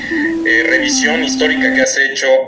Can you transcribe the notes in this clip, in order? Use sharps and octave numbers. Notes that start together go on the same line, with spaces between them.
E4
D4
E4
D4
C4
A#3
C4
C4